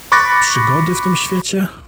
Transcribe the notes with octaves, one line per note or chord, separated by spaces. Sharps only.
B5 C#6 D6 F#6 A6 A#6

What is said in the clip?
przygody w tym świecie